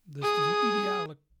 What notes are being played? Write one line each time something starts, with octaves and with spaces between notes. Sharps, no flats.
G#4 D#6